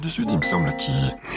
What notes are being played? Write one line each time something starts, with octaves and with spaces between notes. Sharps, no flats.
C#3 C#4 D4
A#3 C4 B6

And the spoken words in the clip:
du Sud, il me semble, qui,